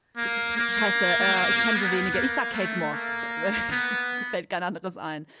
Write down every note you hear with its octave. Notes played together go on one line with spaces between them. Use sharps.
A#3
A#3
B3
A#3
A3
A#3
B3